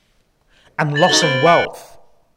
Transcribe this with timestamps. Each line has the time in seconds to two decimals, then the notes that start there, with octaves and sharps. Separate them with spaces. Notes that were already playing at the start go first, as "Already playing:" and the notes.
0.94 G#6 A6 F#7
1.09 D#4 F#4 A4 G7
1.22 B3 B4 C5 F6 D7 G7
1.46 G5 F#6 C#7 D7